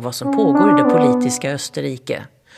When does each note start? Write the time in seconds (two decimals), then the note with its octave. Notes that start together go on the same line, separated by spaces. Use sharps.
0.24 C#4
0.55 D4
0.85 B3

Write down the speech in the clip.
vad som pågår i det politiska Österrike.